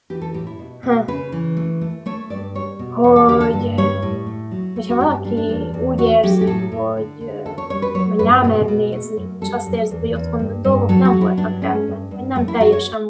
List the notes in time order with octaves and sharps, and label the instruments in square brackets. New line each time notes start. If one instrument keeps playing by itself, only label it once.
[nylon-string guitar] E3 G4
A4
A2 G4
E4
B2
B2
C#3 B4
E3
A3
A3
A3 C#5
G2 D5
G3 C#5
B2
E2 C#5
A4
D3 G4
A4
G2
G3 C#5
A2
A3
F#3
A3
F#4
G2 G4
G3 D4
D4
E2
E2
A3 F#4
F#3 G4
G4
A2 A4
A2
D3
D3
D2 A4
C#5
G3 C#5
B4
F#3 C#5
G2 B4
B2
B2
A3
F#2
G3 A4
F#2
E2
E2
G2
G2
F#3 A4
F#4
F#3
E4
G2 D4
A3 C#4
G2
G2
F#2 A3
E4
A3 F#4
C#5